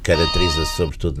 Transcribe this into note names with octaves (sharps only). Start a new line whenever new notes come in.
D#5 A#5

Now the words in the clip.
caracteriza-se sobretudo